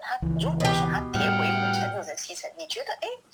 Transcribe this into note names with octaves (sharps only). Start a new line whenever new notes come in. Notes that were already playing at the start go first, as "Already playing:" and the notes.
C#2 E3
B2 G4
A2 G3 F#5 G5 F6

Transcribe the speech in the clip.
它如果说它跌回五成、六成、七成，你觉得哎，